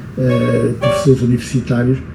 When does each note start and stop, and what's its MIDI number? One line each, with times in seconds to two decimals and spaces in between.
0.30 0.62 73
0.82 1.02 67
0.82 1.02 73
0.82 1.02 74